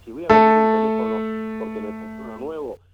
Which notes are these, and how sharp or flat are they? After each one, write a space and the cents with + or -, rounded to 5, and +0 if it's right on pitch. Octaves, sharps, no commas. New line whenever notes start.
A3 +0 A4 +0